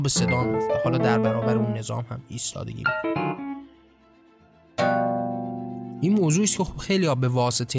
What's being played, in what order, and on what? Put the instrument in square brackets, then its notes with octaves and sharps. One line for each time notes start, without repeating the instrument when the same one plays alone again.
[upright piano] F2
C7
A2
A4
D5
E3
A3
C#5
A3
G#3
[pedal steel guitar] D#5 A5 F6
E4 A4 D#5
D3 D#3 F#3 F4 G#5
C#4
[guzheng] B2 F3 G3 F#4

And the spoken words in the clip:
به صدا میفته حالا در برابر اون نظام هم ایستادگی می‌کنه. این موضوعی است که خب خیلی ها به واسطه.